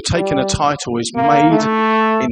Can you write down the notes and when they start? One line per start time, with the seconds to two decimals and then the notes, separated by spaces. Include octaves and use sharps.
0.13 G3
1.15 A#3
1.50 A3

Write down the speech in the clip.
taking a title, is Made in